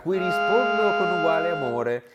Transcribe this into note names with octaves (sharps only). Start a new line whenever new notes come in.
G#3 F5